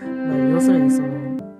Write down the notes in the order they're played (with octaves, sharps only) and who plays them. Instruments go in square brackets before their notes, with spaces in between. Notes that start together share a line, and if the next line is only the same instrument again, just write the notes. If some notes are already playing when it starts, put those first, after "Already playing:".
Already playing: [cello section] C4